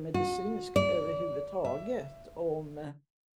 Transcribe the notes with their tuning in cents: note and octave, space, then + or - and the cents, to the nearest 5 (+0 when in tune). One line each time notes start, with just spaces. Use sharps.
F#4 -35
D5 -30
E5 +25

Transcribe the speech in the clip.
medicinskt överhuvudtaget om, eh,